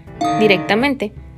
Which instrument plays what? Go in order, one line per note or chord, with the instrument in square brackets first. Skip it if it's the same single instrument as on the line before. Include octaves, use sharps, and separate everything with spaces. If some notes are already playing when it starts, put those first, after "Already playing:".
[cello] D3 D#3 [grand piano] D#4 [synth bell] F5 D#6